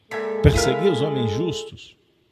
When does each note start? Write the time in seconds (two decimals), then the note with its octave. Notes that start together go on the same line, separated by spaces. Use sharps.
0.11 A#2 G#3 A4 E5 G#6 B6
0.54 E4 F4 A4 A#4 B6 D#7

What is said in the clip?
perseguir os homens justos,